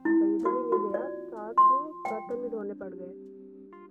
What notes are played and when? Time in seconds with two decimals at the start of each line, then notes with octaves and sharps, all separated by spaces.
0.05 E4
0.45 F#4
0.72 F#4
0.94 D5
1.58 C6
2.05 G5